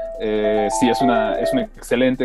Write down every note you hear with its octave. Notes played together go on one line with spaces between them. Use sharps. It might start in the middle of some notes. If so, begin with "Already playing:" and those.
Already playing: C5 E5
C5
E4 E5
G5
E4 A5
G5
G4 F5
E5
E4 D5
E5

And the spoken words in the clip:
Eh, sí, es una, es un excelente,